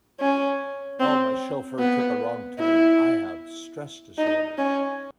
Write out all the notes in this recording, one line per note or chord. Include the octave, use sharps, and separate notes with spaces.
C#4
C4
B3
E4
D#4
C#4